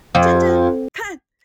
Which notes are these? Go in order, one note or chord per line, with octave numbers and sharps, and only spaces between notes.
F2